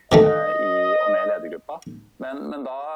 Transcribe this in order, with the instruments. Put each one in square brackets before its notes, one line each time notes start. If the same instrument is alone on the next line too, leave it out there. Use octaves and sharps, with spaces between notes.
[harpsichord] B2 D#3 A3 [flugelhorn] D#5